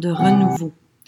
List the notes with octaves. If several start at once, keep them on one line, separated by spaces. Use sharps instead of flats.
G5
C3 E3 G3 F#5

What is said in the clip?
de renouveau,